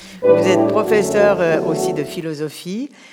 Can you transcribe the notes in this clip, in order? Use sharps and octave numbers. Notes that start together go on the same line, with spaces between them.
A2 G3 D4 G4 B4
E4 G4
F#2 D3 A3 F#4
F#4
E2 D3 F#3 A3 E4 G4
F#4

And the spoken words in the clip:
Vous êtes professeur euh, aussi de philosophie.